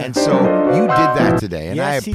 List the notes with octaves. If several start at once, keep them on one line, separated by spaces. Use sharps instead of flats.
D4 D#4 G4 C5 D5
F#3 G3 C#4 D4 F#4 A#4
D4 F4 A4 C5 D#5
F#4 B4 C5 D5 F5
D#5 F#5 C6 E6 G6
A1 B2 F3 B3 E4